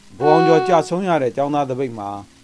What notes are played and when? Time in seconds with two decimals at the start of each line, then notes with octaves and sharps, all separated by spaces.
0.22 F#4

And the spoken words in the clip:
ဘဝအောင်ကျော်ကြဆုံးရတဲ့ចောင်းသားတပိတ်မှာ